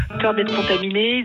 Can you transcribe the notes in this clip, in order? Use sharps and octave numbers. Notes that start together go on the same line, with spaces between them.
G#3 A3
A4 D5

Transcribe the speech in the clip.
peur d'être contaminés.